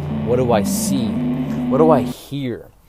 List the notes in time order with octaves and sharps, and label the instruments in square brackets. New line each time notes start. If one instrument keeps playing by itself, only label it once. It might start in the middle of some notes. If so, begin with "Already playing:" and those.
Already playing: [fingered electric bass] F2 D3
A3
G3
B3
A3
G3
A3
A3
D2 D3 B3
C4
A3
B3
B3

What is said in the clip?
what do I see, what do I hear,